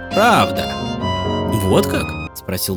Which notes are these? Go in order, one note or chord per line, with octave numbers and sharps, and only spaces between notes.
G#2 F5
F#3 C#4
C#2 F5
B2 A#3
F#2 B5
C#3 F#3 A#3 D#4
F#2 B5
C#3 F#3 C#4
D#2 D#6